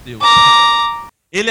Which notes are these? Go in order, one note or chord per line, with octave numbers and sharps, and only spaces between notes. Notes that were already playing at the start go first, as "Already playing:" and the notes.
A#5 D6